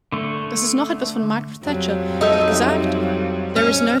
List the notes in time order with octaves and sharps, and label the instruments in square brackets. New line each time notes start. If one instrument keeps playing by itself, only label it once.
[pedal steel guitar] D3 A3
[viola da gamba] F2 F#3 G3
[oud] D#4 A4 E5
C#4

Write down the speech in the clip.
Das ist noch etwas von Margaret Thatcher. Sie hat gesagt, there is no